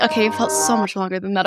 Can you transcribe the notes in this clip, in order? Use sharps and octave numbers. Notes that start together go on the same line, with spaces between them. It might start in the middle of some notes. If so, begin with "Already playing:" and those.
Already playing: D#4
G2
G2
D#3